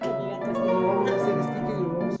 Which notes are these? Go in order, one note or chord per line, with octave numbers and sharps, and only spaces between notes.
C#3 F#3 B3 E5
A#2 A#3 D5
C#5
A#4
B2 A#3 G4 A#4
A#4
B4
D5
D3 A#3
D3 F#3 B3
A#2 G3 A#3 D5